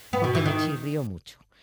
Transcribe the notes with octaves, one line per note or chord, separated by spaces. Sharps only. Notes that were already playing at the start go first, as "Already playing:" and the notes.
B3
B2
E3
D#3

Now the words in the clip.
porque me chirrió mucho.